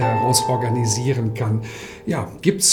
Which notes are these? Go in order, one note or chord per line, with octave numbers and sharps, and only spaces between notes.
D#2 C4 G#4 A5 A#5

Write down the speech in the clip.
heraus organisieren kann. Ja, gibt es